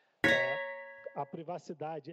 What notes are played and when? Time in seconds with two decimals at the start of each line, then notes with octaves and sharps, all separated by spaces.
0.24 C#5 A#5 B6